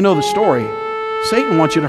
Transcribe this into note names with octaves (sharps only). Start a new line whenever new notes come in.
G#4
A4